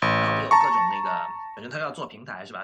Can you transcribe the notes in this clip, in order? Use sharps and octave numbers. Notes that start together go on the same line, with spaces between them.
A1
A5 A#5 C#6